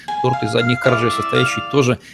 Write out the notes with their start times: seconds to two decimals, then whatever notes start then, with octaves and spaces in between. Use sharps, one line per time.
0.08 G#5
0.33 F5
0.59 F5
0.84 E4 G#4 D5 F5
1.10 E5
1.35 F5